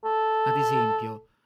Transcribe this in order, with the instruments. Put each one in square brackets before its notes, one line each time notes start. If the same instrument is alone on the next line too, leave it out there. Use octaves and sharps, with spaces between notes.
[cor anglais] A4